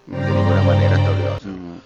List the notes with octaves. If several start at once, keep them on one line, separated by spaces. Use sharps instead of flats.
G2 C#3 C5 D5 G5 A#5